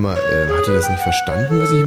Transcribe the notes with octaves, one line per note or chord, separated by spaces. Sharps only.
C#5
G#4
B4
G5
F#5
C#5
A4